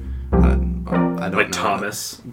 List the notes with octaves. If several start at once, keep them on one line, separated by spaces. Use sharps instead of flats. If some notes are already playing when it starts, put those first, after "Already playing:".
Already playing: C2 A#2
C2 A#2 F3 A#3 G4
F3 C4 A#4 D5